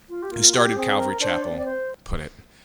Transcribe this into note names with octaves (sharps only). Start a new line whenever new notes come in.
F4
G4
A#3 F4
G4
C4 G#4
A#4
D4 C5
D5
C4
D5
C5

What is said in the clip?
who started Calvary Chapel, put it.